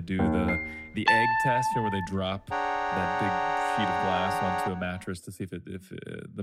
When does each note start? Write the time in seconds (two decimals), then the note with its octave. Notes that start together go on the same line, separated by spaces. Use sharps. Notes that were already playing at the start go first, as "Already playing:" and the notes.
0.19 D#2
0.48 C7
1.08 A5
2.51 D4 G#4 C#5 F#5 G5 A#5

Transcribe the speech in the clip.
do the the egg test, you know where they drop that big sheet of glass onto a mattress to see if it if uh, the